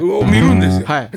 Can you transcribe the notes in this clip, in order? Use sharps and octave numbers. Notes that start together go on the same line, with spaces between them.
B2
F2
A2
E3
F#2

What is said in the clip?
を見るんですよ。はい。